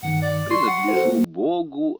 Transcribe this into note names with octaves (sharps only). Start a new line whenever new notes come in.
G2 D#3 F#5
D5
C6 C#6
F#5
F#4 A4 C5
A#3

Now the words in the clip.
принадлежу Богу,